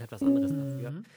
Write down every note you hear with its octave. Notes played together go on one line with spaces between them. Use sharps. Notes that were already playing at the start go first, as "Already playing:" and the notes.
C#4